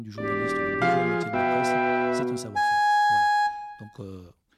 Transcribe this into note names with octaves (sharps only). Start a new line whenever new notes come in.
E1 G4 D5
F3 F4 G#4 F5
B2 B4 E5 G5
G#5